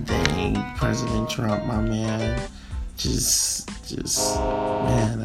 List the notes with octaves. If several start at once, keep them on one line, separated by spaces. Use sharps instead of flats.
A#3 C4 G#4
B3
D#3
D#4 F5
A#2 E3
G4 B4 D5
G#2 C3